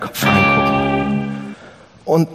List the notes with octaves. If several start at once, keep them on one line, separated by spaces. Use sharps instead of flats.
C#2 G4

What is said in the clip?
Kopf reingucken. und,